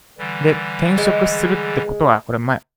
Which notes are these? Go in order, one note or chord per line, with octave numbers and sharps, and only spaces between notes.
D3 E3 G3
G#3